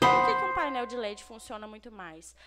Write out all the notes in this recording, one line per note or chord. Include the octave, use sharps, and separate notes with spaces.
C5 F#5 B5 D#6